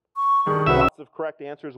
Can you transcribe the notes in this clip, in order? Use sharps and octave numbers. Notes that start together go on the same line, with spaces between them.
C#6
G2 D#3 G#4
C2 C#4 F#4 B4 E5